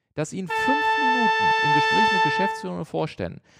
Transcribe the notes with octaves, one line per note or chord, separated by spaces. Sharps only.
A4 A5